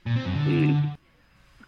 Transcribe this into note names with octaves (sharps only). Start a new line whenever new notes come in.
A#2
C4
F#2
D3